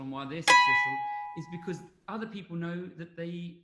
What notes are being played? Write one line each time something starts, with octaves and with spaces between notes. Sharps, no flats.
G#5 B5